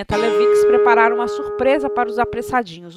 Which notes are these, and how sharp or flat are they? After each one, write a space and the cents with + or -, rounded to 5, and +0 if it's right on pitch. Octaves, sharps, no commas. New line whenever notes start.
G#3 +0 D#4 +0